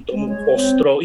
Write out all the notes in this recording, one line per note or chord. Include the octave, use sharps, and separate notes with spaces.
G#3
C#5
C4